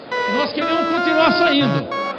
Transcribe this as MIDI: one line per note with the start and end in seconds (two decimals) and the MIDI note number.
0.12 0.44 71
0.61 0.97 64
0.97 1.53 65
1.61 1.79 49
1.91 2.11 73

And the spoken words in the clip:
Nós queremos continuar saindo,